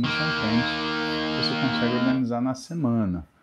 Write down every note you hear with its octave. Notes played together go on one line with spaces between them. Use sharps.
D#3 A#3